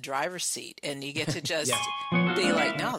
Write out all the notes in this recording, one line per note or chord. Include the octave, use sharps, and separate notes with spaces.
G#5 C6 C#6
F3 B3 C#5
F4 F#4 A4
G#3 A#3 C4 D4
E4 F5
D3